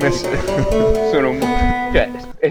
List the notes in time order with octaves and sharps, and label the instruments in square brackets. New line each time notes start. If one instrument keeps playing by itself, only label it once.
[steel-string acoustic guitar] F3
F#3
G3
A3
B3
B3